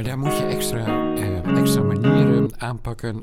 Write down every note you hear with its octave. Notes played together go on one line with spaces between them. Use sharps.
D#3 G#3 D#4 F#4
D#3 A#3 D#4 F#4
F#2 C#3 G#3
E2 C#3 G#3